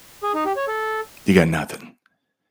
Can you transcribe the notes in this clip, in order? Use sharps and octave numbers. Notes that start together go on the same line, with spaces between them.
G#4
D#4
G4
C#5
A4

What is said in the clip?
you got nothing.